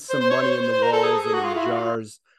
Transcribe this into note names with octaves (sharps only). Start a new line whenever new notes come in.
C5
C5
C#5
C5
C5
C5
C5
A#4
A4
G#4
A4
G#4
F#4
F4
E4
F#4
F4